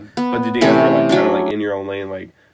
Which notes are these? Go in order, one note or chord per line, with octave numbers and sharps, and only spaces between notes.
B3
C3 E3 A3 C#4
F#3 C#4 D4